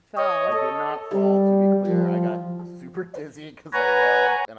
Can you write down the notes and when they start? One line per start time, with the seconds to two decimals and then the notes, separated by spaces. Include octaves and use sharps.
0.17 C#5 D#5
0.52 A4
1.13 G3
1.87 F3
3.73 B4 C#5 F#5 G#5 A#5